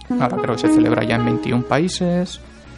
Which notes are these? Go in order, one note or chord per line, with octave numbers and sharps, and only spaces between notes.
B3
G#4
D#4
D#4
G#4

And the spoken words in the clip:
ahora creo que se celebra ya en 21 países,